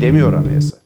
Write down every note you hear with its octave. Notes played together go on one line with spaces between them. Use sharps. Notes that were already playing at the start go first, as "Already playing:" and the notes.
Already playing: D#3
G2
D3
D3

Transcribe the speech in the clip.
demiyor anayasa.